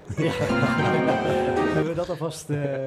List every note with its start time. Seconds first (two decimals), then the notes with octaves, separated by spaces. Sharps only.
0.17 B4 C#5
0.49 A2 C3 A#3 C4 F4 F6
0.79 F#2 A2 D#3 B3 D#4 G5
1.08 E2 C5 F#5 G6
1.57 D#4 G4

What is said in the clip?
Ja. Hebben we dat alvast